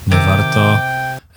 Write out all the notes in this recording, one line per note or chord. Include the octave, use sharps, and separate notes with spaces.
C3 D#3 G5 D6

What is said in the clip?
nie warto?